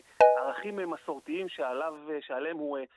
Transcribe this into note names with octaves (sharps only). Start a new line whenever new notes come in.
B4 D#5 G#5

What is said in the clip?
ערכים מסורתיים שעליו, שעליהם הוא